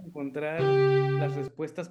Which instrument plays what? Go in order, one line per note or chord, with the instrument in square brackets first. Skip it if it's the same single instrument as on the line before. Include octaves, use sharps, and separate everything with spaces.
[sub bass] C#3 [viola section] G4